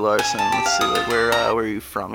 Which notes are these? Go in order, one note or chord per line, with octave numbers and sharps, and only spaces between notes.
G#5
A5
G4
F5
D#6
F4
D5
A#5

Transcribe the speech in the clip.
Larsen. Let's see, like where uh, where are you from?